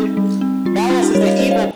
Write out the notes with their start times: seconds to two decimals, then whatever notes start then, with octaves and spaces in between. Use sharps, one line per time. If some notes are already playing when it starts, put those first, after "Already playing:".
Already playing: G3 C4 D#4
0.17 G3
0.41 C4
0.65 G3 F4
0.78 F4
0.90 C#4 F4
1.03 D#4 G4
1.15 G3 A#4 C#5
1.21 D#5
1.27 C#5 F5
1.39 C#4 C5 D#5
1.51 C#5 F5